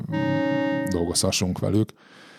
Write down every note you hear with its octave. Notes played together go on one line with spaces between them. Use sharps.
C#4 D#4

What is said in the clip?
dolgozhassunk velük.